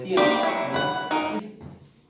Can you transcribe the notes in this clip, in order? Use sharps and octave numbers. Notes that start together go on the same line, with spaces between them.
G3 A#3 C4 D#4 G4
F#3 E4
F#5 B5
D#4 A#4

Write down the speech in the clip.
tiempo. ¿Me voy a Sí.